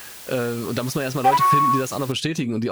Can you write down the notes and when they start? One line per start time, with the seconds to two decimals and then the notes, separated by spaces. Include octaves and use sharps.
1.24 G5
1.32 B5
1.39 C#6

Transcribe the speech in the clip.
Äh, und da muss man erstmal Leute finden, die das auch noch bestätigen und die